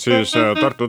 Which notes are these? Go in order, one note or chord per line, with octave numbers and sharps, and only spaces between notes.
C4
D#4
D#4